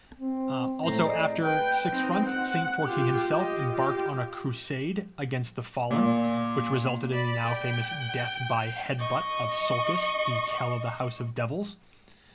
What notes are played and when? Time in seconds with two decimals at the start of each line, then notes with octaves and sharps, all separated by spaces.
0.20 C4
0.84 A2 A3 C5 A#5
1.05 G#4 C5 D5 D#5
1.43 B4 G5
1.92 C4 D#4
2.26 F#5
2.84 F4 G4
3.35 G4 D#5
3.71 F4 G4
5.91 A#2
7.12 D5 B5
7.45 G5
8.99 D#5 C#6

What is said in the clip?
Uh, also, after Six Fronts, Saint 14 himself embarked on a crusade against the Fallen, which resulted in the now famous death by headbutt of Sulcus, the Kell of the House of Devils.